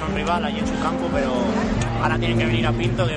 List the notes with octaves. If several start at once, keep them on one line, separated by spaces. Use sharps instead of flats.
G3
A3
C4
C4
C4
A#3
G3
A3
A#2
A#2
A#2
A2
C3